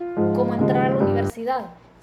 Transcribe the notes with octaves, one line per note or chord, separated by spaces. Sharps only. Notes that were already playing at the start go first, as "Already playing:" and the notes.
Already playing: F4
G#2 F3 G#3
D#2 C#3 F3 G#3
G2 G3